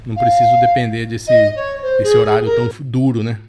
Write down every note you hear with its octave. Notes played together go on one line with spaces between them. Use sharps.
F5
D#5
C#5
C5
G#4
G#4
A#4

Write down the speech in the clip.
Não preciso depender desse, desse horário tão duro, né?